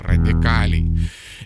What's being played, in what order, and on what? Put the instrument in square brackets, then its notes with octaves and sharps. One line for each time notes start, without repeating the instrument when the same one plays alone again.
[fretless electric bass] E1 E2